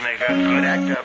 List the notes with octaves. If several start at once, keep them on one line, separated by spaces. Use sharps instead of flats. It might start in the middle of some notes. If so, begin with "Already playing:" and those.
D#5
F#3 C#4 C#5
C#4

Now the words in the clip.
make a good actor,